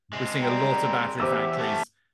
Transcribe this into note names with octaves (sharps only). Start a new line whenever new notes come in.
G#3 C4
G3 G5 A#5
E2 G4 C5 E5 D6 E6
A3 C#4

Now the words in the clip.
We're seeing a lot of battery factories